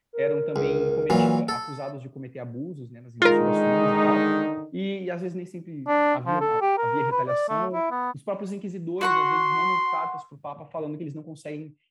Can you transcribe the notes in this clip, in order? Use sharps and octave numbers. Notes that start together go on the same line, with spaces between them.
A#4
C#2
A#2 E3 F#3
A4
D3 D#3 G#3 D#4 F4 A#4
D4
F3
A4
G4
A#4
B4
D5
A3
E4
B3
F#4 F#5 C6 C#6